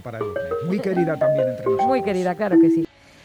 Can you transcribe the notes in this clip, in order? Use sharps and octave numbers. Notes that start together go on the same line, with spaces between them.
G#4
C#5
A#4
C#4
D#5
C5
G4
G5
E4